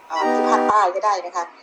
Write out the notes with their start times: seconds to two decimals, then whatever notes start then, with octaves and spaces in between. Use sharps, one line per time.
0.15 B5
0.21 B3 D#4 G4 A#5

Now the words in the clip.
ที่ภาคใต้ก็ได้นะคะ